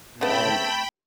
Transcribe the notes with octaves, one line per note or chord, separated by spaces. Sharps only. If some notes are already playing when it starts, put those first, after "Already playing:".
C#3 A3 B3 C4 G5 A5 B5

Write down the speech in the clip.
Mhm. and